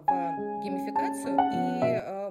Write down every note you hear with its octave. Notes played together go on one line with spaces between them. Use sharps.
C#4 G#5
G#3
C#4
C#4 A5
C#4
F#5
F3
B2 E5